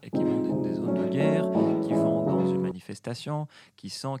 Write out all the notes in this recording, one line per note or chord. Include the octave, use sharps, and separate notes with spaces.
C3 F3 G#3 C4 D#4
C3 F3 G#3 C4 D#4
F#3 A3 C#4
F#3 A3 C#4
A2 E3 G#3 C#4 E4
A2 E3 G#3 C#4 E4
C#3 F#3 B3